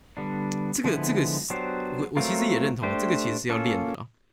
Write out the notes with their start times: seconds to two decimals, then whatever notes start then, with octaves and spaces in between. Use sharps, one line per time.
0.17 D3 G3 B3 D4
0.84 D3 F3 G#3 B3 E4
1.50 F#3 B3 D4 G4 C5
2.17 F#3 A3 C4 F4 A#4
2.83 A3 D4 G4 C5
3.49 A#3 C#4 F4 A4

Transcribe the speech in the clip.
这个这个我我其实也认同啊，这个其实是要练的啦。